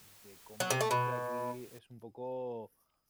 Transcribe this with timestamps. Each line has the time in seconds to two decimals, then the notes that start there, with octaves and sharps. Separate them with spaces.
0.60 F#3
0.70 C3
0.81 A3
0.91 B2